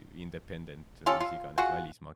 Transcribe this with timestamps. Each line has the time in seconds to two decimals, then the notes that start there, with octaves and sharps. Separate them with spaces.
1.06 C#4 F4 G4 A4
1.20 F4
1.58 F4 F#4 G#4 F#5